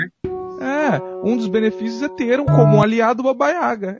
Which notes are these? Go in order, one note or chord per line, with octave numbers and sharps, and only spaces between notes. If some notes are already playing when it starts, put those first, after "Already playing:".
F#4
F#3
D3 E4 G#4